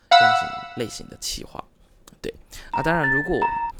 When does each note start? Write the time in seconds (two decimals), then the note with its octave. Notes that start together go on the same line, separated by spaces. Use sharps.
0.11 F5 F#5 B5 E6
2.74 A#5
3.04 A6
3.42 A#5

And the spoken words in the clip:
样型类型的企划。对啊，当然如果。